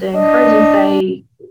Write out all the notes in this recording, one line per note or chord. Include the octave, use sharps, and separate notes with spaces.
D4 D#5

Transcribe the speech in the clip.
to encourage and say,